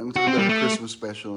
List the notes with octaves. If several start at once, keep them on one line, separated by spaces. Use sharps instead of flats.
F#4
C4
G3
A3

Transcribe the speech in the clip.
going to talk about her Christmas special